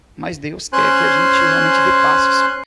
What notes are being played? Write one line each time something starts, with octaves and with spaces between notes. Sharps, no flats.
C#4 C5 G#5 C6 F#6